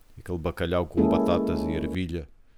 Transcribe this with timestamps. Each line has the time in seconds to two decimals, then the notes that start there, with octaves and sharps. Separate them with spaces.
0.97 G#3 A#3 C#4 E4 G#4 A4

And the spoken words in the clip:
aquele bacalhau com batatas e ervilha,